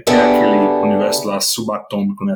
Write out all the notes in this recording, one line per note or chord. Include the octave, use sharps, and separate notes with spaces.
D3 A3 B3 D4 G4 G#4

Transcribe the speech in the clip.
Que é aquele universo lá subatômico, né?